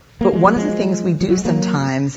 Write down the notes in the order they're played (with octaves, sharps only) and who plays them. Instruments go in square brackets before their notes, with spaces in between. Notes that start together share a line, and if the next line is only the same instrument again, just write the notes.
[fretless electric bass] A#3
G#3
F#3
F3 G#3
F3
F#3
G#3
F#3 A#3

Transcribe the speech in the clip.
But one of the things we do sometimes